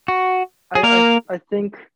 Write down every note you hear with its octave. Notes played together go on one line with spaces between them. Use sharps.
F#4
G#4
A#3 A#4